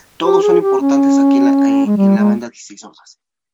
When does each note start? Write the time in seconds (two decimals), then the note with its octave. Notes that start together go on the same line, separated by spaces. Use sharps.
0.23 G4
0.42 G#4
0.61 G4
0.80 C#4
1.86 G#3
1.97 G3
2.17 G#3